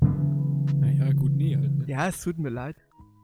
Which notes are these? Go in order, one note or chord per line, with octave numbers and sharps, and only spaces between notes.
C#3 E3 F#3 B3